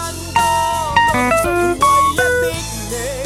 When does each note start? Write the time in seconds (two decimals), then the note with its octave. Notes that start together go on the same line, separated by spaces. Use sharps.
0.36 A#5
0.97 A#5
1.14 B3
1.31 E5
1.44 F4
1.82 C#6
2.18 B4